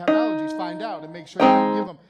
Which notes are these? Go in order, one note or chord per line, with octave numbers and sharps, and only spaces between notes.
D#4
G#3 C4 D#4 G5